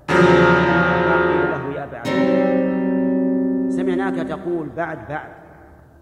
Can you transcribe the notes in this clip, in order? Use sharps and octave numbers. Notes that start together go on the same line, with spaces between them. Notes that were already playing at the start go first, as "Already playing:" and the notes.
E2 C#3 F3 F#3
F#3 G3 C4 D#4